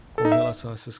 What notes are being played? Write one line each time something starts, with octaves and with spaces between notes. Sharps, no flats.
A4
D#4
E5